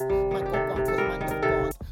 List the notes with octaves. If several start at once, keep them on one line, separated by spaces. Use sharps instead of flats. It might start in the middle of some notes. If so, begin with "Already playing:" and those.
Already playing: C3
G3
D#3
G4
C3 A4
C3
A4
G3 A#4
D#3
A#4
C3 A4